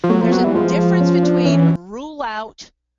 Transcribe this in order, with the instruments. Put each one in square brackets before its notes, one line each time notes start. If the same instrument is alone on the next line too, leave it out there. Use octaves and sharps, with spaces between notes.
[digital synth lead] F3
[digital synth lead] F#3 [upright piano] A3
[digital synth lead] F3 [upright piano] A#3
[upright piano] C4
[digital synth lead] F#3 [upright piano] B3
[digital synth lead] E3 [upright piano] G3
[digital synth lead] F3 [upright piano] G#3
[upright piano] C#4
D4
[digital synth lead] E3 [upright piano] C#4